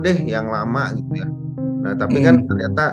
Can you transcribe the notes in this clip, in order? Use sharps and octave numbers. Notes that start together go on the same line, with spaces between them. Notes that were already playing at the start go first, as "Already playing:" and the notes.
Already playing: F2
D#3
C3
D#3
C4
G2
G2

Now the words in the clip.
deh yang lama gitu ya. Nah, tapi kan Hmm. ternyata